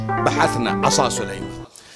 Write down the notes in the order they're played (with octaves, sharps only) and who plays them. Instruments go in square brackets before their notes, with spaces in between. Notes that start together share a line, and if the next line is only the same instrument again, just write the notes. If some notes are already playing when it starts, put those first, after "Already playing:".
Already playing: [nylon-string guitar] A2
[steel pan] G4
F4
[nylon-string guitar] D4
[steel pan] A4
G4
[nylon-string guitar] G3 [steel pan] G4
[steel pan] A4
B4
[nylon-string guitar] B2
[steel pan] B4
[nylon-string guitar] E4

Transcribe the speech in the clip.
بحثنا عصا سليمان.